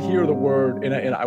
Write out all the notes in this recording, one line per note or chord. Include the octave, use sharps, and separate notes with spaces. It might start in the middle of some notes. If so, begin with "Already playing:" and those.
Already playing: G#2 G3 C#4 G5